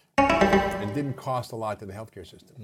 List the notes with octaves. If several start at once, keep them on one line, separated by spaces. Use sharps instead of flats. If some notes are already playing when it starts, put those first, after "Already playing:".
C#4
E4
G3
G3